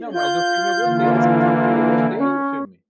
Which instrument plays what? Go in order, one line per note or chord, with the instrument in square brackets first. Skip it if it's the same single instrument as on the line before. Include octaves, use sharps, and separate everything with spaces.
[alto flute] F4 [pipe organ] G6
[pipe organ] D3 E3 A#3
[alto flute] C#4